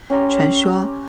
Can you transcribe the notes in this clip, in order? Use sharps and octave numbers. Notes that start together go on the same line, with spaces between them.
C#4 G4 A#5 C6